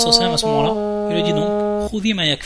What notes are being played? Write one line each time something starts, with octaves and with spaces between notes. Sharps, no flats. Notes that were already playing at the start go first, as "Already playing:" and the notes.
Already playing: A#3
A3
G#3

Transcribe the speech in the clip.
sallam à ce moment-là? Il a dit donc